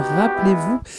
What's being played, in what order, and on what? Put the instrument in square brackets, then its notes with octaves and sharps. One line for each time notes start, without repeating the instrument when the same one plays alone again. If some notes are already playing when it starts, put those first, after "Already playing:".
Already playing: [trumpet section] B3 D#4 F#4 G4
G#3 B3 E4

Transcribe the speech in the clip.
rappelez-vous,